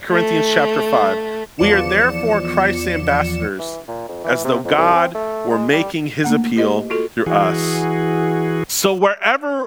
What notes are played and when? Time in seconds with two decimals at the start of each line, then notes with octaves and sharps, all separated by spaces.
0.10 A3
1.59 E2 F3 D5 C#7 E7
3.59 E3
3.88 A#2
4.08 F2
4.24 E3
4.44 C3
4.65 F2
4.78 C2
4.95 C4
5.15 A3
5.50 G#3
5.73 G3
6.24 A3 A#3 F#5
6.56 G4 B4 D#5
6.90 F4 F#4 A4
7.26 E3 F#4 G#4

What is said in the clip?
Corinthians chapter 5. We are therefore Christ's ambassadors as though God were making his appeal through us. So wherever